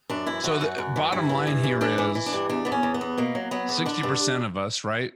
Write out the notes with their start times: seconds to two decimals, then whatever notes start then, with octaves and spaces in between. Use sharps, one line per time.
0.09 F#2 D4
0.26 E3 E4
0.44 F#2 F#4
0.61 F#2
0.78 F#2
0.96 E3
1.12 G2 E4
1.29 E3
1.47 G2
1.63 E3
1.81 E3 D4
1.98 E3
2.15 E3
2.26 D4
2.32 G2
2.49 E2 D4
2.65 E2 B3
2.72 C#4
2.83 E2
2.94 B3
3.01 E2
3.18 B2 A#3
3.35 F#3
3.51 F#3 B3
3.69 E2
3.86 D3 D4
4.03 G2